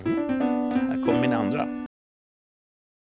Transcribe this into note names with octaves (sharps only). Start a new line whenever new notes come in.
E4
D4
C4
B3 D4
B3
C4
E4
B3 D4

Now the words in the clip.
Mm. Här kommer min andra.